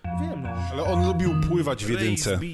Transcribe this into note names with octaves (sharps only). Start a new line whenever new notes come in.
F2
F2
F2
D#3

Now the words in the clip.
no wiem, no. Ale on lubił pływać w jedynce.